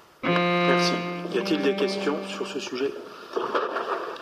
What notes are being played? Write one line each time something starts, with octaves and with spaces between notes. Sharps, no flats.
F3
G3